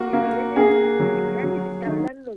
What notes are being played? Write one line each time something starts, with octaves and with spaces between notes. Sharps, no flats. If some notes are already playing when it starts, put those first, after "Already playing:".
Already playing: A#3 F#4
A#3
A#3 G#4
F#3
F#3
D#3